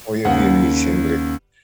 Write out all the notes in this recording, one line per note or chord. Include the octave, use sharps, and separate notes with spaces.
D#2 C#3 F#5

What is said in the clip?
Hoy es 10 de diciembre.